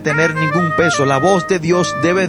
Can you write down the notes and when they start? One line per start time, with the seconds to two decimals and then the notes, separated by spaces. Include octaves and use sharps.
0.09 G#4
0.13 A#4
0.36 C5
0.51 D5
0.58 D#5
0.70 D#5
0.81 F5
0.94 D5
1.04 D#5
1.72 D5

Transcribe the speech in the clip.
tener ningún peso. La voz de Dios debe